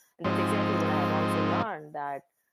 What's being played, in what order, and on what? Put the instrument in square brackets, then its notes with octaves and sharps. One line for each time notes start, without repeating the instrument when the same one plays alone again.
[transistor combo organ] G#2 F3 C4 D#4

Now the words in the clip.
and that's exactly what I have also learned that